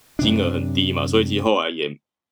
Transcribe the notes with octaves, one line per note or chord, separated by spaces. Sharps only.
F#2 C3 D4